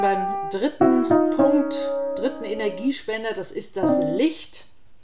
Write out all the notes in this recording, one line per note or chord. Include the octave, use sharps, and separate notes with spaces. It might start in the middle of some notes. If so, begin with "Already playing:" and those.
Already playing: G4
E4 F#4
D#4 F4
C#4 D#4
D#4
C4 D4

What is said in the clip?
beim dritten Punkt, dritten Energiespender, das ist das Licht.